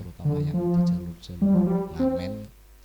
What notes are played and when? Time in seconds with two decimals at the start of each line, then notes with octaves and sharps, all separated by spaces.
0.25 D3
0.54 F3
1.42 G3
1.54 F3
1.67 G3
1.99 C4